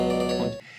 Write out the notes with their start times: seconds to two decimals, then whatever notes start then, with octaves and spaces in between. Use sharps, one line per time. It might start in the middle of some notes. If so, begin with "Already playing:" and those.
Already playing: C#2 B2 F#3
0.10 D5
0.20 D5
0.29 C#5